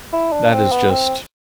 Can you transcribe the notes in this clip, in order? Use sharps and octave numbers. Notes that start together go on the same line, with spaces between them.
E4
D4
C4
B3
C4